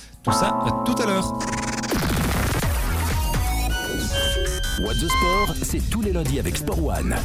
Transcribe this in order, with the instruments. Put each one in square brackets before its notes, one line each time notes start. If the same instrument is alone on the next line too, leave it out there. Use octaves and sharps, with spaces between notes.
[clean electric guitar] B2 A3 C4 C#4 E4 A4
[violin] F#6
C#5 G6
G6
[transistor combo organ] C6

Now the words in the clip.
tout ça euh, tout à l'heure. What the Sport, c'est tous les lundis avec Sport One.